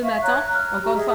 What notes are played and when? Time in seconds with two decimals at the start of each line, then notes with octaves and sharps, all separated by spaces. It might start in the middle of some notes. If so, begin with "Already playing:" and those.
0.02 E5 F5 C#6
0.23 C#5 A#5 D6 F#6
0.55 F6
0.82 G4 A#5
0.94 G#4 D#5 E5